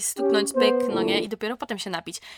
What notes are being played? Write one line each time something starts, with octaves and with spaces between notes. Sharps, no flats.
C#4 G4
B3 C5
A1 D2 A#2 D3 D4 E4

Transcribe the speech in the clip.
stuknąć pyk, no nie? I dopiero potem się napić.